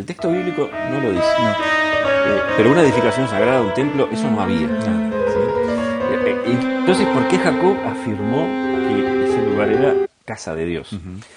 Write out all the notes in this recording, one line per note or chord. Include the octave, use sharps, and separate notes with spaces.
E5
D4 F5
D#4 E5
E4 D#5
D#4 D5
D5
C#4 C#5
D5
C#5
D#4 C5
A#4
E4 B4
B4
A#4
B4
D4 A4
A4
A3
A#4
A#3
B4
A3 C5
G#3 C5
B4
A#4
B4
A#4
A#3 B4
D5
C#5
B3 C5
B4
C4
A#4
A4
A#4
A4
A#4
A4
A4
A#4
C4 G#4
G4
F#4
G4
G4
G#4
G4
F#4
G4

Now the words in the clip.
El texto bíblico no lo dice. No, Eh, pero una edificación sagrada, un templo, eso no había. nada. ¿sí? Entonces, ¿por qué Jacob afirmó que ese lugar era casa de Dios?